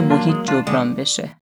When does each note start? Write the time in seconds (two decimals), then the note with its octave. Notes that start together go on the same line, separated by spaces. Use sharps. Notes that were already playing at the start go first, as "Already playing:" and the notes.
Already playing: F#3 A#3
0.10 D4 F4
0.29 G#3
0.48 D4 F4
0.67 D3 G#3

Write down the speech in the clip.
محیط جبران بشه.